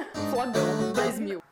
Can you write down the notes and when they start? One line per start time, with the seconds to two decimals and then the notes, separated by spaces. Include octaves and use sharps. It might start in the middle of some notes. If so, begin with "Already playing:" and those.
0.15 G#2 D4 D#4
0.35 A5
0.54 D#3 A3 D4 A#4 B4 C#5
0.79 A2 F#4
0.94 E3 F3 B3 G#4 B4 C5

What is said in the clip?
Flogão, 2000.